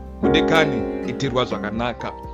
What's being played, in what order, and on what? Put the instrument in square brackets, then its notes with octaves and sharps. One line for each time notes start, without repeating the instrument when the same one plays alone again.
[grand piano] G#3 C#4 F#4 A#4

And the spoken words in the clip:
Mudikani itirwa zvakanaka.